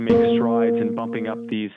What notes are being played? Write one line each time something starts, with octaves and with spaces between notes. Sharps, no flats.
A#3